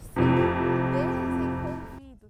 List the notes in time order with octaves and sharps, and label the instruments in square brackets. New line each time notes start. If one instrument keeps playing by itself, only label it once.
[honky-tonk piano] F2 A2 C3